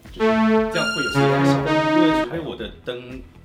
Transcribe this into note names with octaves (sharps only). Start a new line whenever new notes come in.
A3
F6
C#3
D#4